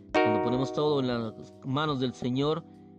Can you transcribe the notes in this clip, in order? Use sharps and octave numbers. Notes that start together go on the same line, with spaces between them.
D#4 F#4 A#4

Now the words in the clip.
Cuando ponemos todo en las manos del Señor,